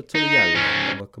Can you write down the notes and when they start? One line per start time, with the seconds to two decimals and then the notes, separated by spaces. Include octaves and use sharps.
0.15 D#4
0.55 G#2 C#4